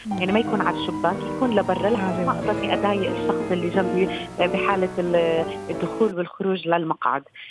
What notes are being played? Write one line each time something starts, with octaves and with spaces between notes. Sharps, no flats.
G#2 G5
F#5
D#3 G3 B3 F5
A#5
G#2 B5
B5
D#3 G3 B3 C#6
B5
A#1 A#5
A#5
A2 E3 G#3
G#5
A#1 E5
D5
A2 E3 G#3 C#5
D5
A2 D#5
C5
F3 A#3 D#4
A#4
A2 G#4
G#4
F3 A#3 D#4
F4
B1 F4
B2 F#3 A3 D4 F4
F#4
B1
B2 F#3 A3 D4
G2 G4
E3 A3 C#4 E4